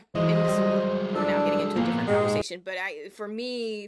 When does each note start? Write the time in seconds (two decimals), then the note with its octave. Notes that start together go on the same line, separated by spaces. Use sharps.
0.15 E3 F#3 G#3 C5 D#5
0.48 G3
1.15 D4 A4
1.76 A#2 F3 A#3 B3
2.07 G#2 G#3 G4